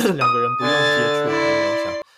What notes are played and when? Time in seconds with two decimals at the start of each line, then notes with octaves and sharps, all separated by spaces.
0.21 D#6
0.62 D3 G#5 A6
1.27 E4 D5 C6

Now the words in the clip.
两个人不用接触哈，因为我想